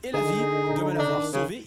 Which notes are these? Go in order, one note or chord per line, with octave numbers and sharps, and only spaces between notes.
D3 D#4 G#4
D4
D#3
C#3